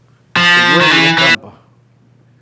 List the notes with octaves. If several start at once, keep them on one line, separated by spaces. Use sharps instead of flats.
F3
D#3
E3
E3